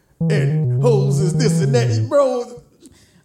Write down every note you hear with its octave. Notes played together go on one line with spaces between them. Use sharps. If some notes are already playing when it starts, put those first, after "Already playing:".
E3
D#3
C#3
D#3
B2
C#3
D#3
D#3
E3
C#3
B2
A2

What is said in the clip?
and hoes is this and that, bro.